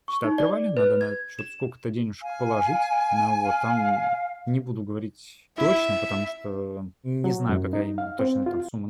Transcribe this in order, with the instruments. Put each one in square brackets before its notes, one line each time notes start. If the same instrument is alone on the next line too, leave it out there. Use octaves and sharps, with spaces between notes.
[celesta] C#6
D#4
D5
B4
G#6
E7
[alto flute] F5 [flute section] G#5
[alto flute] F5
[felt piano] E4 [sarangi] E5
[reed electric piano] F#3
F#2
D#4
F5
C4
F4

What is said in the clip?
счета открывали, надо на счет сколько-то денежек положить. Ну вот, там не буду говорить точно, потому что не знаю, какая именно точная там сумма